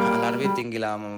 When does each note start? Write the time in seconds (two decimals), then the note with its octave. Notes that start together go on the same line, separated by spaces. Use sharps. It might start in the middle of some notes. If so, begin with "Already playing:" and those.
Already playing: G3 A#3
0.44 G3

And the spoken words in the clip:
l'àrbit tingui la,